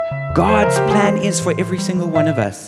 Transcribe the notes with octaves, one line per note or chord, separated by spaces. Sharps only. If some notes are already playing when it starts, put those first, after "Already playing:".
Already playing: E5
C#3
E2
F3 C5
C#3 A#4
G4
A3 G#4
E3 C5
E3
A2
E3
G3
E3
A2 E5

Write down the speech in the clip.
God's plan is for every single one of us.